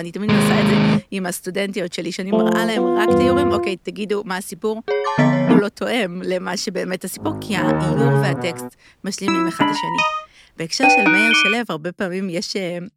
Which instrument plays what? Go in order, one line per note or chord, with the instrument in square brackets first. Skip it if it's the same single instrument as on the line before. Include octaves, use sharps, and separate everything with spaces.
[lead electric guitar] D#2 G#3
[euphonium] F3 [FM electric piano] A3
[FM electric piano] B3 [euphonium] F4
[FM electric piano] E2 G2 B3
[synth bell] G#4 C#5
A5 C6 D6 A6
D3 F3 B3 D#5 A6 B6
C#5
F3 F#3 B3 C4 D#4 G4
[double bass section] G#1
D#2
C#3
B2
[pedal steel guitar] E4 [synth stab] E6
[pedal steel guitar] G#3 D4 B5
A#5 B5
[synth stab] D#5
[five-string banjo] D4 B4 G5 [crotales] D#7
[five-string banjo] D#4 [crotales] F#6 D7
[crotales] D6 C#7 G7